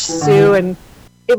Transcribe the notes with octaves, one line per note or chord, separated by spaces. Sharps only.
E3
D3
E3